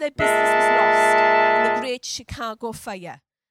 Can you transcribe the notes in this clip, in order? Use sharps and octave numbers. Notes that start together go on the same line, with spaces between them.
A#2 G#3 E5 A5